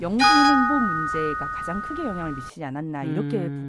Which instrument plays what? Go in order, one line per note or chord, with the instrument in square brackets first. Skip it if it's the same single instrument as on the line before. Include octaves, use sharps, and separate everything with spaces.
[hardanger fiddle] G#5 [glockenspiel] D#6 F#6 A#6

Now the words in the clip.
영부인 행보 문제가 가장 크게 영향을 미치지 않았나 이렇게 음.